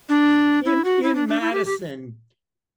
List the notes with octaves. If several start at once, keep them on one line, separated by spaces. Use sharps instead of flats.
D4
E4
F#4
E4
D4
D4
E4
G4
G4